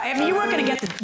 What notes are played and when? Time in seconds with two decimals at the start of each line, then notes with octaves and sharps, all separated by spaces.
0.12 G5
0.18 G#3 F5 G#5
0.31 G#3
0.43 A#3
0.56 C4